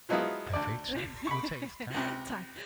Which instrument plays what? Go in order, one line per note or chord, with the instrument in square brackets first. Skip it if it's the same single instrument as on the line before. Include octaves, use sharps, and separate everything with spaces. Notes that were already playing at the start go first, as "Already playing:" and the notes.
[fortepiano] F3 F#3 G#3 B3 E4 F4
D2 D5
B5 C#6
C#2 C3